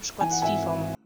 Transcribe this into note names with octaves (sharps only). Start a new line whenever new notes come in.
E3 G#5
F#5
G#1 E5 G#5
G#1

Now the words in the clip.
przykład z FIFA.